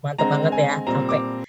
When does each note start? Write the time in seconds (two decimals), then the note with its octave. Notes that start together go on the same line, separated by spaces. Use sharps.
0.18 D3 G#3 C4 A#5
0.52 G#5
0.87 A#2 G3 C4 A#5
1.09 D6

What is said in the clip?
Mantap banget ya, sampai